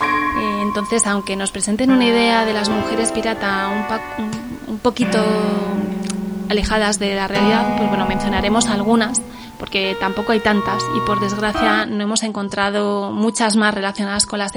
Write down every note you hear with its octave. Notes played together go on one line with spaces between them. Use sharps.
C6 C#6 G#6 A#6 D7
G3 G4 C5 A5
C4 E4 G#4 A4
B3 D4 F#4
F#3 G#3 F#4 D5
D2 G#3 A#3 B3
A#4
B2 B3 C#6
D#4 E4 E5 F#5 G5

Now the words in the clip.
Eh, entonces, aunque nos presenten una idea de las mujeres pirata un, un, un poquito alejadas de la realidad, pues bueno, mencionaremos algunas, porque tampoco hay tantas y por desgracia no hemos encontrado muchas más relacionadas con las